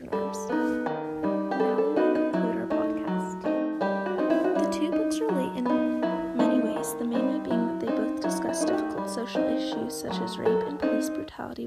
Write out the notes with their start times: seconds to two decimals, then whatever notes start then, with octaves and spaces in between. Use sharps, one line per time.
0.12 G3 A4
0.49 B3 D#4
0.86 D#3
1.23 G3 D#4
1.51 G4
1.60 G3 A4
1.78 A4
1.96 B3 D#4 F#4
2.15 D#4
2.34 F#3 E4
2.70 A3 D#4
3.07 F#3
3.44 A3 C4 D#4
3.81 G3 G4
4.06 F#4
4.18 C4 D#4
4.30 E4
4.44 F#4
4.55 G3 E4
4.92 D#4
5.29 F#3
5.66 B3 D#4
6.03 F#3 E4
6.39 A3 C4 D#4
6.76 D#3
7.13 G3 C4 D#4
7.51 F#3 E4
7.87 C4 D#4
8.24 F#3 E4
8.49 E4
8.60 A3 D#4
8.68 F#4
8.73 G4
8.98 G3
9.35 C4 D#4
9.72 D#3
10.09 F#3 A3
10.45 F#3 A4
10.82 C4 D#4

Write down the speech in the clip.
norms. Now we will conclude our podcast. The two books relate in many ways, the main way being that they both discuss difficult social issues such as rape and police brutality